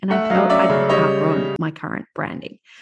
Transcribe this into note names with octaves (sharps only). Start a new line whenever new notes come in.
A3 E5 F#5
E5
F#3 D#5 F5
C#4 D5 E5
C#3
G3 C#5 D#5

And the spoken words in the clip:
and I felt I'd outgrown my current branding.